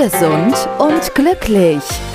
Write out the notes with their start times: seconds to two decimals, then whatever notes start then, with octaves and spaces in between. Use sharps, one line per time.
0.13 F#3 G3 G4 A4
0.31 G3 A3
0.52 A#3 C4 G4 A#4
0.89 F#3 B3 F4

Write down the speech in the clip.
Gesund und glücklich.